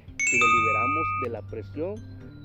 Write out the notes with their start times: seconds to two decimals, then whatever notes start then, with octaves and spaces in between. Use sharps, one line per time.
0.20 C#7
0.27 E7
0.34 D7
0.41 D#6